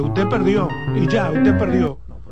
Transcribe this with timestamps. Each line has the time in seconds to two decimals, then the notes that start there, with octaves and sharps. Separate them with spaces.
0.03 A2
0.17 G#4
0.32 C3
0.57 D3
0.70 A#5
0.87 C3
1.08 C#5
1.23 B1
1.35 C4
1.48 F#2
1.69 B3